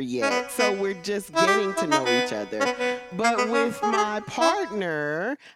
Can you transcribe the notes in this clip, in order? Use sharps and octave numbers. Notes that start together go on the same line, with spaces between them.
C#4
B3
B3
E4
G4
E4
D#4
B3
C#4
B3
B3
A#3
B3
C#4
G#4
G4
G#4
E4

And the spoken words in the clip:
yet so we're just getting to know each other but with my partner